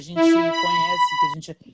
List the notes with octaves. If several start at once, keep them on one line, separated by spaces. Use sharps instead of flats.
E4
B5